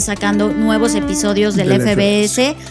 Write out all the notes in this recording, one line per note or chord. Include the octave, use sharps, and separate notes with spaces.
D4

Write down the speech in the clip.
sacando nuevos episodios del, Del FBS.